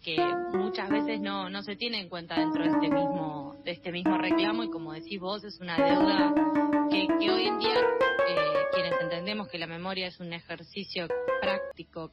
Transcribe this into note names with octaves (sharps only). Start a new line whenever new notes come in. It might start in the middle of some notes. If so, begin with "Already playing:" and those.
F4
F#4
D4
D#4
D4
D#4
D4
C#4
D#4
E4
C#4
D4
D#4
D4
D#4
D4
D4
D#4
E4
F#4
G#4
A4
B4
A#4
C5
C#5
D5
C#5
C#5
C5
B4
C5
C#5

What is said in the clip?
que muchas veces no, no se tiene en cuenta dentro de este mismo de este mismo reclamo y como decís vos es una deuda que, que hoy en día quienes entendemos que la memoria es un ejercicio práctico